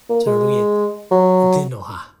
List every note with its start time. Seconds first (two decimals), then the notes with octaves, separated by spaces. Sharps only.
0.09 A#3
0.27 G#3
1.11 F#3